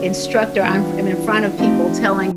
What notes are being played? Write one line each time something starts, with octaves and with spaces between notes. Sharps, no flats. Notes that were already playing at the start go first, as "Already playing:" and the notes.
Already playing: D3 F#3 A#3 C#4 F#4
E3 G3 B3 D4 F4
F3 A3 C4 D#4 G4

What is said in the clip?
instructor i'm, I'm in front of people telling